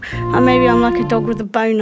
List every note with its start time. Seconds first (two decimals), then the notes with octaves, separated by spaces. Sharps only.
0.13 A#1 F4
1.00 D3